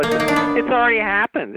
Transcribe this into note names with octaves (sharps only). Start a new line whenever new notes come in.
A#3
D#4
A#3
D4
B3